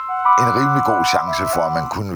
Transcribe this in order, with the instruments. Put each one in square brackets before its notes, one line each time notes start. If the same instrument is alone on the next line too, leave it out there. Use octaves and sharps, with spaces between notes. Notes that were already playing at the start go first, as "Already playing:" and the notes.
Already playing: [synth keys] C6 E6
[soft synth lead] F#5
[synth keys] B5 D6
[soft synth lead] E5
F#5
F#5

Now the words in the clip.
en rimelig god chance for, at man kunne